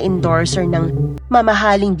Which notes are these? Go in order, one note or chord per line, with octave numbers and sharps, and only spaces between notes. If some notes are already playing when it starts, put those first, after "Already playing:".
C#3
B2
C#3
C#3
D3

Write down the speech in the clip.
endorser ng mamahaling